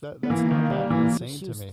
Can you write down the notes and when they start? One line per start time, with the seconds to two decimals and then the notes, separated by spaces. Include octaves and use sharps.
0.23 B3
0.30 E3 A#3
0.51 D#3
0.70 G3
0.90 E3